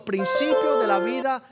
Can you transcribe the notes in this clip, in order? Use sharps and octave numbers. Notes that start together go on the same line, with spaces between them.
C5 F5
D5
A4 C5
F4